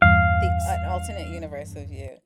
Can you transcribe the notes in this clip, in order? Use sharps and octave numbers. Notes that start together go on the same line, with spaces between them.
E2 G2 F5